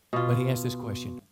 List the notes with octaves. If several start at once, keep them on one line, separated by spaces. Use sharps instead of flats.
B2 F4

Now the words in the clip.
But he asked this question